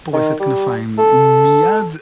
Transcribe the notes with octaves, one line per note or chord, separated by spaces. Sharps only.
D#3
G3
A4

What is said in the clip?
פורסת כנפיים, מיד